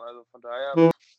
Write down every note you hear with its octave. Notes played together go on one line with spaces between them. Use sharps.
E3